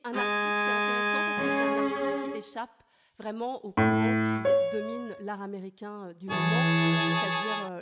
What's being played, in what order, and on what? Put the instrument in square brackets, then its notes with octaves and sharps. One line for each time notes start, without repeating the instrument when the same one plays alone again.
[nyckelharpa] G#3 G#5
[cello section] C#4 G#4
[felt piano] A2
C#5
[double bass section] E3 [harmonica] G#4 C#5 A5